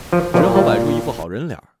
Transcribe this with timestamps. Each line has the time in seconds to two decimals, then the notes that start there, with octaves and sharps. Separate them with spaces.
0.13 F3
0.34 A#2 F3
0.56 G3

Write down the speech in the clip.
只好摆出一副好人脸，